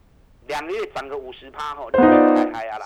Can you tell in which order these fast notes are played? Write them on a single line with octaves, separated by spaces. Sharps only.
C5 B3 D#4 F4 D5